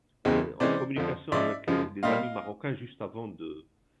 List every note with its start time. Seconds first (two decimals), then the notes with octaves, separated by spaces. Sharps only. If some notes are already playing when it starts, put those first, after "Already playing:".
0.25 E2 C#3 E3 G#3 C4
0.60 C3 E3 G#3 C#4 C5 D5
0.96 F2 D3 F3
1.32 G#2 F3 G#3 C#4 D5 E5
1.67 F#2 C#3 F3 G#3
2.03 A#2 G3 A#3 D#5 F5